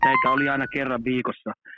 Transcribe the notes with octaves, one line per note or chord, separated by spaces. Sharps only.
A#5
C6
C6
F#6